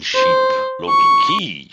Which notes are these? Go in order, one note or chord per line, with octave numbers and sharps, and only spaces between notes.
C5
C#6